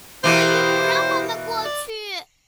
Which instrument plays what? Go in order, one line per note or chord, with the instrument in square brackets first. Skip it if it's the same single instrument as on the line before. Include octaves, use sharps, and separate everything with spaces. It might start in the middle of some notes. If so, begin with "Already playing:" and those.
[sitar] B2 E3 A#3 [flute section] E4 G4 [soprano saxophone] C5
[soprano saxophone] D5